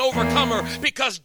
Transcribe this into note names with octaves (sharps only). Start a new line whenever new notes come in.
E2 A#3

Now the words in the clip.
overcomer because